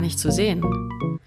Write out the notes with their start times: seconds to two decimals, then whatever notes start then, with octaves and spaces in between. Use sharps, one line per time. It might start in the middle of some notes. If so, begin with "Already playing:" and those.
Already playing: F#2 C#3
0.25 B1 A#2 F#3 A#3
0.62 B1 A#2 F#3 A#3 C#6
0.72 D6
0.90 B5
1.00 C#3 E3 C#6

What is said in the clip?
nicht zu sehen.